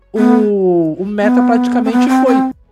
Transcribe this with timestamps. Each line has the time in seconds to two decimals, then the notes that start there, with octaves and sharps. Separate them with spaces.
0.17 B3
1.22 B3
1.85 C4
1.92 B3
2.08 C4
2.27 C4